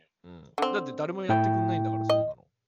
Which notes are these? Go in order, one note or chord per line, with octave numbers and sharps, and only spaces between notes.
D3 C4
A2 E4 G5
D#5